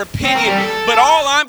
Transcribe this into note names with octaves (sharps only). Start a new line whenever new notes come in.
C4
A#4
G3
A4